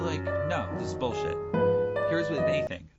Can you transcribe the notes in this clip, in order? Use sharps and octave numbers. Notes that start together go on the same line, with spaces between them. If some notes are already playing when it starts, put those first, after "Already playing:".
Already playing: F#2 F3 A#4
D5
F2 D#3 F#3
G#4
G#2 F3 B4
D5
F2 D#3 F#3 D#5